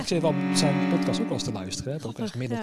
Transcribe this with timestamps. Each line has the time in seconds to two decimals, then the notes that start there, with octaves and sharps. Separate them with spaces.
0.12 C#3 F#3 D4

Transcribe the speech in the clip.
ik zit wel zijn podcast ook wel eens te luisteren. Hè. Ook Grappig, meer dan ja.